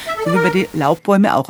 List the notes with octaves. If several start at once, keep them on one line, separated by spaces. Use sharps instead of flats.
E5
A4
D5
A#4